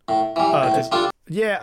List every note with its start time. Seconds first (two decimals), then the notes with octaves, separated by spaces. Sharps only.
0.09 A2
0.36 E3 G3
0.63 A2
0.92 G3 D4 F4 A4